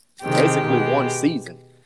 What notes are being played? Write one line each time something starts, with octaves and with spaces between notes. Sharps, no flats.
C3 D#3 G#3 G4
B2 G#3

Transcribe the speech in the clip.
basically one season.